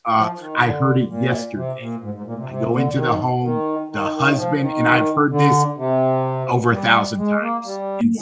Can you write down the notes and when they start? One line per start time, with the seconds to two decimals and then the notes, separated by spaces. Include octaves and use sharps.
0.15 F3
0.38 D#3
0.62 D3
1.08 A#2
1.55 C3
1.79 A#2
2.02 G#2
2.14 G#2
2.25 A#2
2.37 C3
2.49 C3
2.72 D3
2.96 D#3
3.42 D#3
3.89 D#3
4.13 D#3
4.36 F3
4.60 D#3
5.30 D3
5.77 C3
6.70 G3
7.18 G#3
7.41 A#3
7.65 G3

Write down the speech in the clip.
Uh, I heard it yesterday. I go into the home, the husband, and I've heard this over a thousand times in yeah.